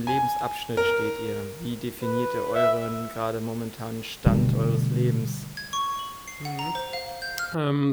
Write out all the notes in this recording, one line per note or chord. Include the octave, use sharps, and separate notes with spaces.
G#5
A#4
B4
E5
B2 D3 G3 A3
G#6
C#6
F#7
C7
F#5
A#5
C5
F5
G6
F6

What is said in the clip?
Lebensabschnitt steht ihr? Wie definiert ihr euren gerade momentanen Stand eures Lebens? Mhm ähm,